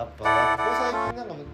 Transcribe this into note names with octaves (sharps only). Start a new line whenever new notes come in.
E4 A4 D5 F#5
E4 A4 D5 F#5
A3 C#4 F4 A4